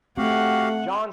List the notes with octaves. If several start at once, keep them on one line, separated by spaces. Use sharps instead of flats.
A3 C4 F#4 G4 F5 F#5